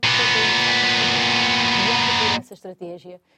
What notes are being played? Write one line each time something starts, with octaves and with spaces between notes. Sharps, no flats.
A#2 B3